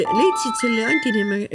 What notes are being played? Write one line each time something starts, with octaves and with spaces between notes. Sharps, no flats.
A5 D6
E6
C7
A6
A6